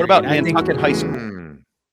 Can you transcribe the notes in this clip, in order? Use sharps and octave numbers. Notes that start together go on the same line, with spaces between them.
G#2 F#4
E3 G#3 E4
E2 F#4
G#4
F#4
C#3 E3 A3